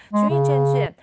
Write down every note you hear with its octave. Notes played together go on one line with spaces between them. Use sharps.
G#3
C#3